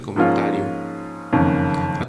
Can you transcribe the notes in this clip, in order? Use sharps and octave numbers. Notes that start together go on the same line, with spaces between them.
G#2 F3 A#3 C#4 F4
F#1 F2 D#3 A#3 C#4